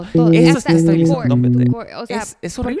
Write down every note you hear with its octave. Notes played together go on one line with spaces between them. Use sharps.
E3
E3
B2